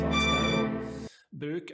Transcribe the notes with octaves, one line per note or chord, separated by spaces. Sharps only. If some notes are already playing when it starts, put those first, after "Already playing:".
Already playing: D2 C3 E3 A3
D6